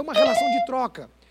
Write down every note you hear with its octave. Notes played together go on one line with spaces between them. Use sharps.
D#5
E5
F5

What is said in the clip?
uma relação de troca.